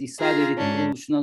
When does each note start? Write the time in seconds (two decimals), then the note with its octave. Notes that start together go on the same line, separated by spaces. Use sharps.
0.20 F4 G#4 A#5
0.57 G#2 C#4 D4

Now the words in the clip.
İsrail Devleti kuruluşundan